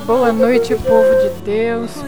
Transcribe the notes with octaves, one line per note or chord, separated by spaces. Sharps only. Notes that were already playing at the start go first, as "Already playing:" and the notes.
A#4
C5
A#4
A4
C5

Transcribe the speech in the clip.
Boa noite, povo de Deus.